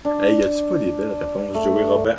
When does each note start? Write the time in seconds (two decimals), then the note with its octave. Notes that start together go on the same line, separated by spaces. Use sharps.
0.05 D4
1.54 A3